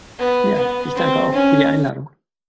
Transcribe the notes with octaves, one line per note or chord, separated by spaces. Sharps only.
B3
B3
C4
C#4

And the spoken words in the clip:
Ja, ich danke auch für die Einladung.